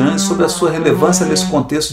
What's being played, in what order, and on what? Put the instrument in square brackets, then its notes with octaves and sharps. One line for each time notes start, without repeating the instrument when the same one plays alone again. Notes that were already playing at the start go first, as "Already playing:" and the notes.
Already playing: [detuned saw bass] G3
F#3
F3
E3
F#3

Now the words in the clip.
Anjos, sobre a sua relevância nesse contexto